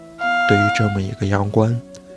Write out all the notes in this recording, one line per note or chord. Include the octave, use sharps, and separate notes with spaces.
F5